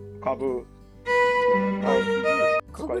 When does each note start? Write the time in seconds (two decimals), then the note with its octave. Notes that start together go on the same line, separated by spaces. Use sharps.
1.07 B4
1.52 G3
1.83 A#4
2.25 D#5